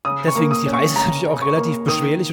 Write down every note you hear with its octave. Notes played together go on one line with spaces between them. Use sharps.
C#3 D#6
C#6
A#3
D#6
C#4
C#6
C#3 A#5
C#3
C#6
A#3
D#3 D#6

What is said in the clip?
deswegen ist die Reise natürlich auch relativ beschwerlich